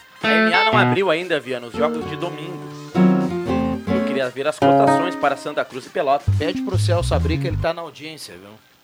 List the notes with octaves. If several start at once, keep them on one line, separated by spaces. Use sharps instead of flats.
A3
A4
B2
A#3 A4
D3 F#4
D#3 F#3 B3 C4 E4 F4
F3 F4
E2 C3 A3 F4 G4 C5
G#3 A3 B3 C#4
C#3
D#4
G2
D4
C4
G#2
B1
E2
C#3
G1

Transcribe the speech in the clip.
A MA não abriu ainda, Viana, os jogos de domingo. Porque eu queria ver as cotações para Santa Cruz e Pelotas. Pede pro Celso abrir que ele tá na audiência, viu?